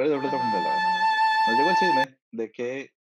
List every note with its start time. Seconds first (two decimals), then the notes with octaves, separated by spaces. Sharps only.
0.20 A5